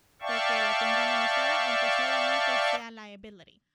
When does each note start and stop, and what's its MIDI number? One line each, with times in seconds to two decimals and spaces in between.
0.21 2.75 74
0.21 2.75 76
0.21 2.75 77
0.21 2.75 79
0.21 2.75 81
0.21 2.75 85